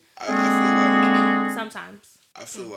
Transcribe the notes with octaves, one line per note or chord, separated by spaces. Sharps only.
D3 G#3 A#3 C4 F#4 G#4